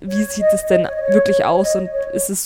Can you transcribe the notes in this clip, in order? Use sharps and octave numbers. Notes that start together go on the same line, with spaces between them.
C#5
D#5
D#5
C#5
D#5
C#5
C#5
D#5
C#5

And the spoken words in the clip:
wie sieht es denn wirklich aus und ist es